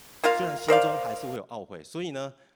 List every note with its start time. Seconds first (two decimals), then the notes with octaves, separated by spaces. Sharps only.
0.24 A#3 F4 A#4 F5
0.68 A#4 C5 D5 F5